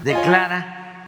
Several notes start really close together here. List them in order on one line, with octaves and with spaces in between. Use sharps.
D#5 F4 G#5 C#5